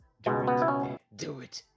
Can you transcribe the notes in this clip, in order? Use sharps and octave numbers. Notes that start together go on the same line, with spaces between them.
C#2 B2 G#3
B3
E4
C#4